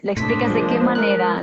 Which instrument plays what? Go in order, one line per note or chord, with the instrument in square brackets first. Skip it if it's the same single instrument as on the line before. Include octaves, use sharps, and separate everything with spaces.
[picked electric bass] A2 C3 [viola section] D4 C5 D#5 [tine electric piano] B6
[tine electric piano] F3 A#3 [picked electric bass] G#3
[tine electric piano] A#4 F#6